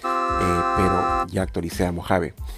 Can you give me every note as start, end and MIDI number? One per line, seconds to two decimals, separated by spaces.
0.04 1.23 60
0.04 1.23 65
0.04 1.23 67
0.04 1.23 88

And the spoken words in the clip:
eh, pero ya actualicé a Mojave.